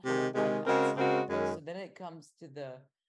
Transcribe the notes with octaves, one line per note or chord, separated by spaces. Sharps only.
C3 D#3 G#3
C3 D#3 G#3
C#3 G#3 C4 F#4 A#4
C#3 G#3 C4 F#4 A#4
F#2 D#3 G#3 C#4